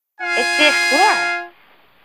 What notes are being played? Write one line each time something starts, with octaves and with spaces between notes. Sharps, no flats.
F4 F5 G#5